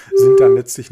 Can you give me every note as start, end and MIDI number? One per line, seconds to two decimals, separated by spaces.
0.13 0.54 67